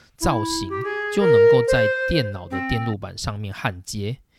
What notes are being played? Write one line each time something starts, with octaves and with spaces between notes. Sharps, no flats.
E4
G4
G#4
A#4
C5
C4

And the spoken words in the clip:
造型，就能够在电脑的电路板上面焊接。